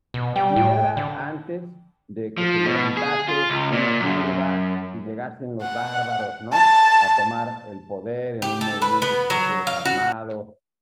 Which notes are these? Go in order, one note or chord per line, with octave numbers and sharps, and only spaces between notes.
B2
G3 G5
A2
D3
F3
B2
G#4
F4
C#2
A#2
F#2
F#5
A5
G4
A4
B4
B3
F#3
F5
F#4